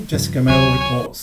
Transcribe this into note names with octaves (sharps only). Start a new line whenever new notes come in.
G2 C#3 F3
D2 C#3 F#3 C#5 G#5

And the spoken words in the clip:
Jessica Merrill reports